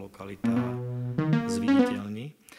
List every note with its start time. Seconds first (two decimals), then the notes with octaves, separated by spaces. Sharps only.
0.44 A#2
0.56 B2
1.18 D#3
1.33 A#3
1.68 C#4
1.79 B3